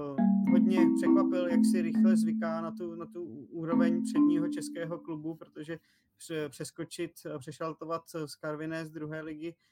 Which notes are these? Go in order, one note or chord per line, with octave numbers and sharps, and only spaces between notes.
G3 A#3
A3 C4
C4 E4
C4 E4
A3 C4
A3
A3 C4
D4